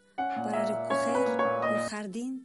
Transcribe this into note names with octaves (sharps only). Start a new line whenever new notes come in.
C#4 F#5
A#2
A#3 E5
A#2
C#4 C#5
C#4
B4
A#3
C#5
A#2
A#2 D#5